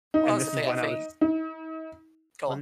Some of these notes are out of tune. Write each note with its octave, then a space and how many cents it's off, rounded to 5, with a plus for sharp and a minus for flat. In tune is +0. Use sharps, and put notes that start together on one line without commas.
D#4 +20
D#4 +45